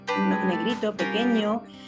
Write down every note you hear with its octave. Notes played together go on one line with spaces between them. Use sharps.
D4 G4 B4
G#3
A3
G3 C#4 F4 A#4